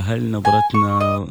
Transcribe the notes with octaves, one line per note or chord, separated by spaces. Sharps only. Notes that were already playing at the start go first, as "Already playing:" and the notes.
G#5
C#6
D#5